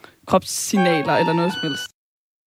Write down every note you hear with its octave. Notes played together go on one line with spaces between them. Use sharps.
C#5 G5
A5 A#5
F#6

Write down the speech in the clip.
kropssignaler eller noget som helst.